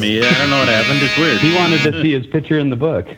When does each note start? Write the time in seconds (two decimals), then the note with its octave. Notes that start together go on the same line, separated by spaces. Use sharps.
0.23 G#3 D#4